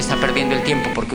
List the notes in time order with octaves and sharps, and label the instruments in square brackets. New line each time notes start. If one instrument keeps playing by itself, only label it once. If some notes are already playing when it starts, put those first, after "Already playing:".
Already playing: [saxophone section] F3 G#3 B3
[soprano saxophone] F#4
G#4
B4
[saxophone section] F3 G#3 B3 [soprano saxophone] A4